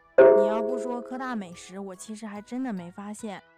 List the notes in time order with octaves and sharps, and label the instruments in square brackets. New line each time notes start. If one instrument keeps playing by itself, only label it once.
[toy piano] E4 G4 G#4 C5 E5